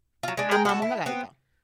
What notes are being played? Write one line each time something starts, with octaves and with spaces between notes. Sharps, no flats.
F#3 F4
G#3 D4
G#4 A#4 G5
F#4 A4
E4
B3 C4